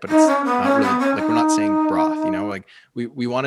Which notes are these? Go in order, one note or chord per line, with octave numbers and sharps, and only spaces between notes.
D#4
C#4
B3
C#4
B3
C#4
D#4